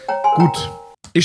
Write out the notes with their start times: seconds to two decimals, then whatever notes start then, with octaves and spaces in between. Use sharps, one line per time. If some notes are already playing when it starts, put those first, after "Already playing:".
Already playing: C5
0.08 C#5 G5 A#5
0.24 G#5 C6
0.32 A#4
0.40 G5 A#5
0.56 A#4